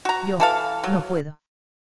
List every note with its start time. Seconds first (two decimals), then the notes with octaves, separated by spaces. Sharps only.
0.05 F#4 A#5
0.40 E3 A4 F5
0.84 F#3